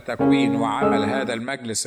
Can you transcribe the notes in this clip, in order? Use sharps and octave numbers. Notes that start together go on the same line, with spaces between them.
C#3 A#3 C#4
G#3 A3 C#4 D#5 E6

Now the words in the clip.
تكوين وعمل هذا المجلس